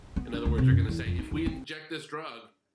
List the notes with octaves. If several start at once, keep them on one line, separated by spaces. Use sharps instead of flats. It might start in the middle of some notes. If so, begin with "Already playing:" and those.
B3
D4
D2
C3
F#2
E2
F2
D#4
E2
C4